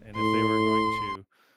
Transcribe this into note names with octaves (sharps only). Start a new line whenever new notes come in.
A2 C6